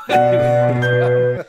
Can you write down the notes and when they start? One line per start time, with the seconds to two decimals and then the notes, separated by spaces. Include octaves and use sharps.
0.10 B2 F#4 D5 F#5
0.82 B4 G6